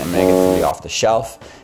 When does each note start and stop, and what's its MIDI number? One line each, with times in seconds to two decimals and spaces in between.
0.15 0.60 42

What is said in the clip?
omega 3 off the shelf,